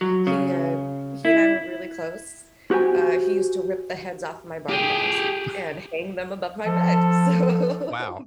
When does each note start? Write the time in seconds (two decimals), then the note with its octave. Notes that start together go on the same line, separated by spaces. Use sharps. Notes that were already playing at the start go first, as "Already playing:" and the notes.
0.01 F#3
0.27 C#3
1.25 E4
2.71 F#4 G4 C5 G#5
4.69 G4 G#4
6.66 F3 A4